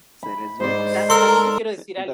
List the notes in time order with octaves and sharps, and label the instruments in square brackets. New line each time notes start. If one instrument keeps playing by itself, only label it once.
[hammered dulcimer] B5
[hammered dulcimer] G#2 D5 [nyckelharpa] C5
[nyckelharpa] A4 [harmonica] A#4 [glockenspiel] C6 E6